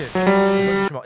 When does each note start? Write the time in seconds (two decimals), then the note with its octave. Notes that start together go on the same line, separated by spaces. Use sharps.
0.15 F#3
0.27 G3